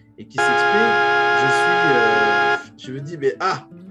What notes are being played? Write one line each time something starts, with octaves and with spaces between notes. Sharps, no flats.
F4 G#4